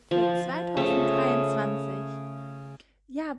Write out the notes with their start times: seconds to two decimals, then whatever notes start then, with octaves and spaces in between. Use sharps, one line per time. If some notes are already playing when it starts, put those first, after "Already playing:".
0.11 F3
0.77 C#3 A3 E5